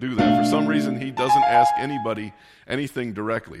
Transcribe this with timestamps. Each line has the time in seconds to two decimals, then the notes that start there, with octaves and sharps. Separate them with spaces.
0.18 B2 A3 D4 F5
1.17 A5
1.29 G#5
1.42 F5
1.54 G#5